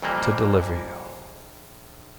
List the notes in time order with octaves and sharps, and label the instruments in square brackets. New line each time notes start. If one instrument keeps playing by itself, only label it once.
[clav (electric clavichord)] F2 A#2 E3 G3 A#3